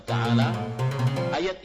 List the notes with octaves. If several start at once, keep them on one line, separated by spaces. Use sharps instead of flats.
A#2
A#2
A2
G#2
C3
C#3
C3
C#3
F3 G3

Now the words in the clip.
taala, ayat